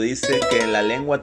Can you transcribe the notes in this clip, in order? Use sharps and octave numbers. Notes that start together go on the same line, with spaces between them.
C#5
B4
E5
B4
A#4